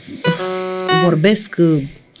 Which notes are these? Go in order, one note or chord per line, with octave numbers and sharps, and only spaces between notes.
B4
F#3
F#4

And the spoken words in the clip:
vorbesc uh,